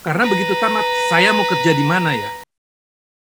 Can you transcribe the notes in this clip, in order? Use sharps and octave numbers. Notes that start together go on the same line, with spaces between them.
B4 A#5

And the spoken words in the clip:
Karena begitu tamat saya mau kerja di mana ya?